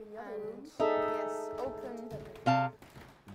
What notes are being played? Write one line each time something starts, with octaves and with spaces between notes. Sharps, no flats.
D#4 G#4 A4 E5
C3 F5 A5